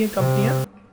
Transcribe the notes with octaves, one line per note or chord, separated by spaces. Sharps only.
C3